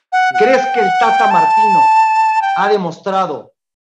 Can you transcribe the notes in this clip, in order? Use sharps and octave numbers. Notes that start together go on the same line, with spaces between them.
F#5
F#5
G5
F#5
G5
A5
G5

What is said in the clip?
¿Crees que el Tata Martino ha demostrado